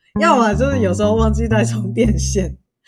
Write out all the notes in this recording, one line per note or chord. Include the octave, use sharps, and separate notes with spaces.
G#3
D2
G2
G2
C#2
A#2
C2